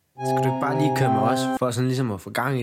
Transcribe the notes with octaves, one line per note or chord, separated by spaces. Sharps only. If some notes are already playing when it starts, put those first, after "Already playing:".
C3 G#5
A#5
C3
G#5
C4 G5